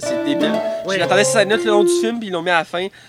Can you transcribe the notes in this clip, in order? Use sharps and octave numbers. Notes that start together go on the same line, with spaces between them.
D4 E4
F#3 A3 D#4
E5
C#3 C4
F4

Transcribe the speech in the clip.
C'est débile. Oui. À cette note le long du film, puis ils l'ont mis à la fin.